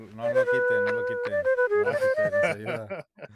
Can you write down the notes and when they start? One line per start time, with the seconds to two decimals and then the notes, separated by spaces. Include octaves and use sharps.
0.23 D5
0.34 C5
0.46 B4
1.30 D5
1.44 C5
1.56 B4
1.69 G#4
1.85 B4
1.92 D5
2.00 C5
2.16 D#5
2.31 D5